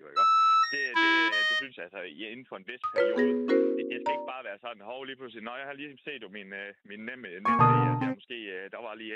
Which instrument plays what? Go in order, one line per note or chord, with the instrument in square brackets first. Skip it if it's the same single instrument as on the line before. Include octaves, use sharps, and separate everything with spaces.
[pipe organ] E6
A#6
E4
D#5
[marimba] D#6
F4 B4 C#5
B3 G#4 A#6
C#4 E4 F#4 A#4 C5
D5 A#5
[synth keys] A#3 G#5 [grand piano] C#6
[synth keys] B2 D3 A#3 [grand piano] A5 D#6
[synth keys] C4